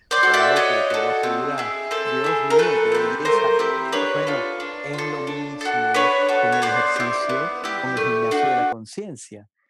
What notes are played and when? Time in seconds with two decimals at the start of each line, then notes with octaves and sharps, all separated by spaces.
0.11 C5 D5
0.23 F#4 A4
0.34 D5 E5
0.56 D4 C#5 D#5
0.90 F#4 A4
1.23 C4
1.58 E4 G#4
1.91 C4 A4
2.24 E4 G#4
2.50 A#4
2.58 A3 A4 B4
2.92 C4 E4 G4
3.25 A3 A#4 C5
3.59 C4 E4 G4
3.92 D4 B4 C#5
4.27 F4 A4
4.60 D4
4.93 F4 A4
5.27 D4
5.61 F#4 A4
5.94 D4 B4 C#5
6.29 F#4 A4
6.52 C#5
6.62 B3 C5 D5
6.96 G4
7.00 E4
7.29 B3
7.64 E4 G4
7.97 A3
8.31 D4 F#4